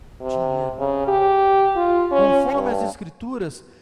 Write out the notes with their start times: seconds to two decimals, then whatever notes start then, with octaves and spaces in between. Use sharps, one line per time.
0.21 C3
0.79 C#3
1.08 G4
1.76 F4
2.11 C#4
2.54 G2